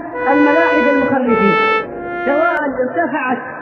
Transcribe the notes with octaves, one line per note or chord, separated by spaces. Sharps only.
B4
A4
F4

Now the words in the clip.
الملاحدة المخرفين سواء ارتفعت